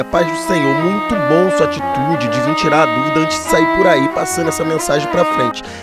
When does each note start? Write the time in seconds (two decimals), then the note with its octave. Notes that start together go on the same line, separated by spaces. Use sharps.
0.12 E4
0.46 E4
0.79 D#4
1.12 D4
1.46 D4
1.79 C#4
2.12 D4
2.45 D#4
3.45 E4
4.12 F#4
4.45 D#4
4.79 F4
5.11 D#4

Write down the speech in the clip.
A paz do Senhor, muito bom sua atitude de vir tirar a dúvida antes de sair por aí passando essa mensagem pra frente.